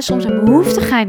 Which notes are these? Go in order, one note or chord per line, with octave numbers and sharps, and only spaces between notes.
F#3 D5
A3 C5
C#3 A#4
A3 B4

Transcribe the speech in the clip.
soms een behoeftigheid